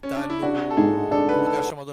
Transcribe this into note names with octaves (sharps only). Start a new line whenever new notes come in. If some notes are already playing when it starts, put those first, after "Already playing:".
C#4
D4
E4
D4 F#4
A4
G#2 G#4
D4 A4
B4
A4